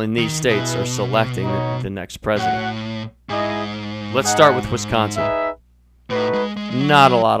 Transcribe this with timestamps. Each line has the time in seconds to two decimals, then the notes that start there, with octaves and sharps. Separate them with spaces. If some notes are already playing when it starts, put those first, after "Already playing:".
0.18 D#3
0.49 B2 E4 G#4 B4
1.43 D#4 F#4 C#5
2.36 A2 F#4 C#5 F#5
3.29 G#2 E4 G#4 D#5
4.24 D#4 G#4 D#5 F#5
5.17 D#4 G#4 B4 E5
6.10 A2 A3 D#4 F#4 B4
6.34 G#3
6.57 G#3
6.70 G#3
6.80 F#3
7.04 F#3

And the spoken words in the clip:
in these states are selecting the, the next president. Let's start with Wisconsin. Not a lot